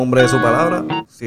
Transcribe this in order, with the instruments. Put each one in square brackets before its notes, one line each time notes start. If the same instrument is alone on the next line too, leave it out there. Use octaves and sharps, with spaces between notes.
[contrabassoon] E3 [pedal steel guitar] C#5 F#5
[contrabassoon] D#2
[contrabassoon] A2 [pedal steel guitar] D#3 F#3 A#5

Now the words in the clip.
hombre de su palabra. Si